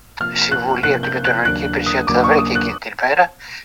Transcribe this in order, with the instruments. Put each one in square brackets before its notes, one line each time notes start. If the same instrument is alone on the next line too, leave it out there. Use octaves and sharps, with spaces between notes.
[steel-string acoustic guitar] C3 F3 A#3 [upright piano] F6
[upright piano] F#6
[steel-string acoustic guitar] C3 F3 A#3 [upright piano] F#6
[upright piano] G6
F#6
[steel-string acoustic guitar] D#2 C#3 F#3 A#3 D4 [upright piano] F#6
[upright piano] D#6
[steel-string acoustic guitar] D#2 C#3 F#3 A#3 D4 [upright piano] D6
[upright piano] C#6
D#6
F#6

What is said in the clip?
συμβουλή από τη Μετεωρολογική Υπηρεσία ότι θα βρέξει εκείνη την ημέρα